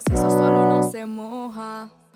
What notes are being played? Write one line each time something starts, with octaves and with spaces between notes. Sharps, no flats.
B2 F#3 B3 D4